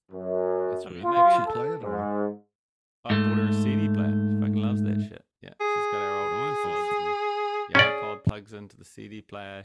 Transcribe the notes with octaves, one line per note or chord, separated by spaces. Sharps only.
F#2
F4
A4
G#2
G#2 A3
G#4
C#4 G#4 D5